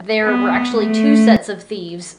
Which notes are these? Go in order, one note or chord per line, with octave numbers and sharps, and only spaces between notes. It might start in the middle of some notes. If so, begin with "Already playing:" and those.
B3
A3